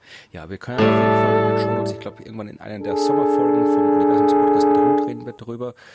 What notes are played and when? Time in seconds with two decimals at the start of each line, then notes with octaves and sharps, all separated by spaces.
0.78 A2 G3 A4
2.78 D4 G#4 A4